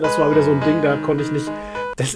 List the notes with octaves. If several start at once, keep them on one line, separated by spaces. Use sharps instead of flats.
G#3 B4
F#2
G#3
D#3
D#3
G#3
B4